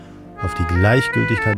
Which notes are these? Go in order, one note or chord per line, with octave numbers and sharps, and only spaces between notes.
G#4
A#4
B4
A4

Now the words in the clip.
auf die Gleichgültigkeit